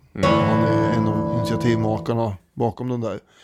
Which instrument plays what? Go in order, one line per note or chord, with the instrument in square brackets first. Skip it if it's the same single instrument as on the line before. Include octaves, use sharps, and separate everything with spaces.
[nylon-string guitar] D2 G2 E3 C#5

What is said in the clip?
Mm. Och han är ju en av initiativmakarna bakom den där.